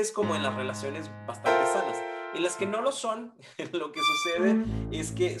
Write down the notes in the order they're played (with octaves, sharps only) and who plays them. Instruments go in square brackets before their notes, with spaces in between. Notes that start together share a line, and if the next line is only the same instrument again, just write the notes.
[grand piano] G#2
F4 A4 A#4 C5 E5 G5
[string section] D6
A3
A1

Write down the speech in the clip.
es como en las relaciones bastante sanas. En las que no lo son, lo que sucede es que